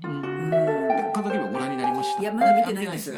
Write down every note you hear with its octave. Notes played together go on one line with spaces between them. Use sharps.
F4
F#4
E5
A4
G5
C5
G4
G#5
F5